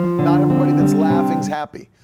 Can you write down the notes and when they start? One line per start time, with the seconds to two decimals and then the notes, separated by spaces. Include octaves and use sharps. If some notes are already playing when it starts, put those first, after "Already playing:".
Already playing: F3
0.19 D3
0.50 C4
0.80 G3
1.10 C3